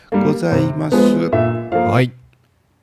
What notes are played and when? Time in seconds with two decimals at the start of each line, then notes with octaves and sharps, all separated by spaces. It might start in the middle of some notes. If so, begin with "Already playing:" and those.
0.12 G3 A#3
0.52 C3
0.92 F3 G#3 B3
1.32 A#2 E5
1.72 F3 A#3 F5